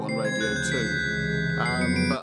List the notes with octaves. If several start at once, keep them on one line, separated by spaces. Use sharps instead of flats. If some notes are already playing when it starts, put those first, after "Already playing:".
Already playing: C3 D#3 G3 C4
C7
G#6
D2 C#3 F3 F#6
G6
B6
C#2 C3 E3 G#3
F2 C#3 F#3 B3 C7
C#7
D7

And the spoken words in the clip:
on Radio 2. Um, but